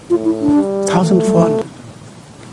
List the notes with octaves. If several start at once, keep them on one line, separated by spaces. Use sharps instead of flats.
A2 F4
E4
D4
G3
E3 A3
F3
G3
F3